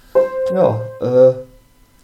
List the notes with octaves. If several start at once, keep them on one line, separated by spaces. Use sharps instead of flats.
C5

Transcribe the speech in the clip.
Ja, äh,